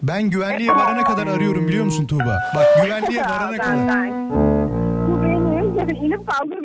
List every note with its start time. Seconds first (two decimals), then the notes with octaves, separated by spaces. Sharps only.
0.69 C#5 F#5 C#6
1.18 D#3
2.20 F#5
2.57 D5
3.59 B3
4.31 D2
4.71 A#1